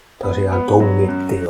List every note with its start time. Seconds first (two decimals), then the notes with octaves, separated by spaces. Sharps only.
0.23 B3
0.52 B3
0.80 F#3
1.08 F#2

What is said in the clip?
tosiaan tungittiin